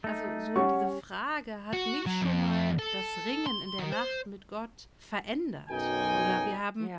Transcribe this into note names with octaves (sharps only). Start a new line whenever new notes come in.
A3 D#4
G3 C#4 F#5 C#6
F#4
F#3
F2
A4
C6
D#3
C5
B1 F#2 D#4 G5 G#5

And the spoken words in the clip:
Also, so diese Frage hat mich schon mal das Ringen in der Nacht mit Gott verändert. Und wir haben Ja.